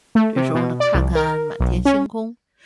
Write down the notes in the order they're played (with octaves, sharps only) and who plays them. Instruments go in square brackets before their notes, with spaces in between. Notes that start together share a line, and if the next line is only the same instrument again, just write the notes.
[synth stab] A3
C3
B2
D5
C2
A#4
B1
C#4